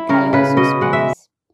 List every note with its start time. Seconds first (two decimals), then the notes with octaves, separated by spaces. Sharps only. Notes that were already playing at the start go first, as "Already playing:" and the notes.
Already playing: E4
0.09 C#3 A#4
0.33 C#3 B4
0.57 B2 D#5
0.81 G#3 F#5
0.93 E5